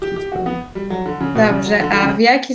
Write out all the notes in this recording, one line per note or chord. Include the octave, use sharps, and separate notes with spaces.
G4
G4
F#4
B3
G3
F#3
D3
C#3
B2
C#3
F#3
D3
D3
C#3